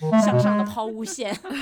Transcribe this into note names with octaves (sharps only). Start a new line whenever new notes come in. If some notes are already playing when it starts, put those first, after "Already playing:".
D#3
A3
G#3
B2
G#3